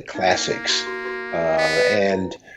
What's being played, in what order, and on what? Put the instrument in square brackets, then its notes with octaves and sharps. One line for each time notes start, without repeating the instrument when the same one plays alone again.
[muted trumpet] A#3 [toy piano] D#4
[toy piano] E4
E4
F#4
F#4
F#4
G#4
[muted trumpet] B3
[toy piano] B4
C#5
E4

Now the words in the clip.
classics. Uh, and